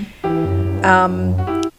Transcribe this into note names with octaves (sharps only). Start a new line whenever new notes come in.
E3 E4 G4
F#2
F#2
G2
F#2
F#4
E4 G4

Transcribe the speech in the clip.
Ähm,